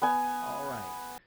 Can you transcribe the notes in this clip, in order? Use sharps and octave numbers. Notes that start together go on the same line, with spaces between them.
B3 G#5